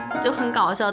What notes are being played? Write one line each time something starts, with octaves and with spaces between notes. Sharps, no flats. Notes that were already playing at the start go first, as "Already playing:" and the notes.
Already playing: A#2 G#5
F5
D#4 F#5
A#2 F#5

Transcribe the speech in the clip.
就很搞笑。